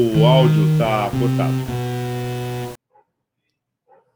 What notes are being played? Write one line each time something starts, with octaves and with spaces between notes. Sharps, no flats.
D#3
B2
C3
B2